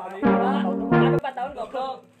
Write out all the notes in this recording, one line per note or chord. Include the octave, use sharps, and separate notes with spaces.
G3 A#3 C#4
D#3 A#3 F4